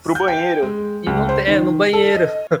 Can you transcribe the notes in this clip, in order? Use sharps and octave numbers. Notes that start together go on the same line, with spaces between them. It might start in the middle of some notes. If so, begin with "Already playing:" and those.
G6
G5
G#3
C#2
C5
D#3
A4
D#5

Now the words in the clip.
Pro banheiro. E não tem, é, no banheiro.